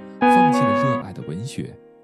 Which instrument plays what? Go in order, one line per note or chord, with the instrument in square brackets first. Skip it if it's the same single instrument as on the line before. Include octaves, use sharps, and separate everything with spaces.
[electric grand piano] B3 [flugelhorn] G#5
[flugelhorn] C#5